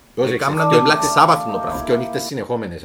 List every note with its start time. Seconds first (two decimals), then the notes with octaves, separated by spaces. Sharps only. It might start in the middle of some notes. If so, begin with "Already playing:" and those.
0.18 C#5
0.50 C#4 D4 A4 D5
0.79 A3 G4
1.06 F5
1.49 A#3 D#4
1.71 E4